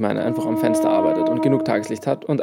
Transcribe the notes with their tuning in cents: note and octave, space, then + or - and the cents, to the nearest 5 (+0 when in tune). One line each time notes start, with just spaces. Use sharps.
D#4 +35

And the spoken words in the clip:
meine. Einfach am Fenster arbeitet und genug Tageslicht hat und